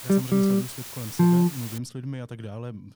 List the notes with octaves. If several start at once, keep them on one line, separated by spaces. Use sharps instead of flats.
G3
G3
F3